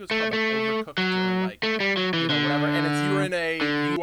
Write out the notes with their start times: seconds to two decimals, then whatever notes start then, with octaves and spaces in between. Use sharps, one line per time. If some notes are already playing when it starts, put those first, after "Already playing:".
0.11 A3
0.33 A3
0.98 F#3
1.63 A3
1.80 G3
1.97 F#3
2.13 E3
2.29 D3
3.61 D3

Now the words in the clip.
was called like Overcooked or like you know whatever. And it's you're in a you